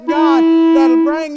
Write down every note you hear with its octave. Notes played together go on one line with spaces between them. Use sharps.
E4